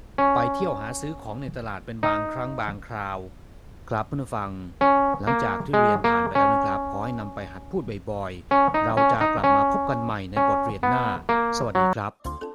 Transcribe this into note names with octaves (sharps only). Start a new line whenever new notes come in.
C#4
D#4
C#4
A#3
G#3
A#3
C#4
C#4
D#4
C#4
D#4
C#4
C#4
B3
A#3
F#3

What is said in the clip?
ไปเที่ยวหาซื้อของในตลาดเป็นบางครั้งบางคราวครับเพื่อนฟังหลังจากที่เรียนผ่านไปแล้วนะครับ ขอให้นำไปหัดพูดบ่อยๆ เราจะกลับมาพบกันใหม่ในบทเรียนหน้าสวัสดีครับ